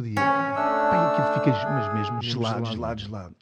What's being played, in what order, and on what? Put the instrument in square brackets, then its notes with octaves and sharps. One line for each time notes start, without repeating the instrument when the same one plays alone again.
[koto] C#4
[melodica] A3 D4 E6
G#4